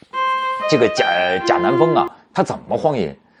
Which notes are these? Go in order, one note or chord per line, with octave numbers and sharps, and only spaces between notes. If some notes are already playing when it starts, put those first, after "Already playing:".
C5
D#5
G5
F4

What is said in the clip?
这个贾贾南风啊，他怎么荒淫？